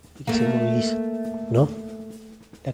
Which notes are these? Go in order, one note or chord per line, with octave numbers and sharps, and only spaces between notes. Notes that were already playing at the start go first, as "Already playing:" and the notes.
A3 A#3